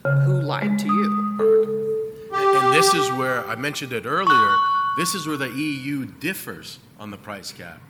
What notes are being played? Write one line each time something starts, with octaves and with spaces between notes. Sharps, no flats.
C#3
G#3
D#6
A4
G4
C#6 F#6